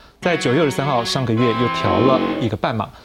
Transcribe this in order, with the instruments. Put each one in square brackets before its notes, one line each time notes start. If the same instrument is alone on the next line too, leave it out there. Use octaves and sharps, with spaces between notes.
[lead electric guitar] F#3
[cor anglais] C4 [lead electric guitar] B4 E5
[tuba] F#1 [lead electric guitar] D#4 C#5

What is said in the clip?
在九月二十三号上个月又调了一个半码。